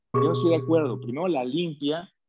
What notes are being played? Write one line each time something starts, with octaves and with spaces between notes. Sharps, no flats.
B2 G4 G#4 C#6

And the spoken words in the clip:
Yo no estoy de acuerdo. Primero la limpia